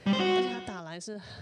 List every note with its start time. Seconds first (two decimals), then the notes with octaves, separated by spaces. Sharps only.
0.06 G3
0.13 C5
0.20 F#4